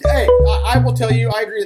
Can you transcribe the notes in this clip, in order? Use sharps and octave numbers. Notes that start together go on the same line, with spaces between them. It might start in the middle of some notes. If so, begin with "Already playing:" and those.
C#2 D5
B4
C#2
B2
B2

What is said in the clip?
Hey, I, I will tell you, I agree.